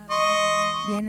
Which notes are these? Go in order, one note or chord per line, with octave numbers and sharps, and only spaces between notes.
D#5 C6 C#6